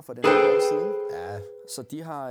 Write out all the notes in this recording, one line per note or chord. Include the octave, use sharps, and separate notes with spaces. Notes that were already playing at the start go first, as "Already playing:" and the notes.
G#4 A4 B4 C5 F5 G5